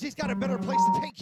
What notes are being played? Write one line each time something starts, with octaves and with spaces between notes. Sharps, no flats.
G3
F#3 G3
A#5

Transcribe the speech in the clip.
he's got a better place to take